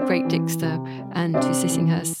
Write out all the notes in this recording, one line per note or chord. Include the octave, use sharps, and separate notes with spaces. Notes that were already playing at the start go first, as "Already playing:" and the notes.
Already playing: C4 D4
E3
C3
G3
C3 C4 D4
E3